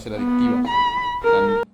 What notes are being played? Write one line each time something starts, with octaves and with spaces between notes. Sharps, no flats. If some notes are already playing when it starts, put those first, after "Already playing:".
B3
B5
A#4